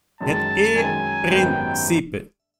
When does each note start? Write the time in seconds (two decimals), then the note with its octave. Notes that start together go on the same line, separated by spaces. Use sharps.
0.21 F#2 D#3 G#3 A5
0.75 F#2 D#3 G#3 G#5
1.30 G#1 F#2 D#3 G3 B3 G5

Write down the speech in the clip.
Het eerprincipe.